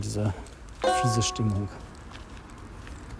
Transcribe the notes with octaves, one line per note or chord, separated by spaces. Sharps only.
F#4 C5